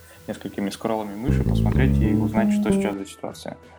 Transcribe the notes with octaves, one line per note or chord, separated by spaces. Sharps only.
C2
A1
C#2
A2
G#3
G3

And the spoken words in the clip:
несколькими скроллами мыши посмотреть и узнать, что сейчас за ситуация.